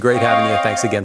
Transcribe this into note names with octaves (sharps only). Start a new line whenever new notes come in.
C4 C#5 D#5 F5 G5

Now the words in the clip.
great having you. Thanks again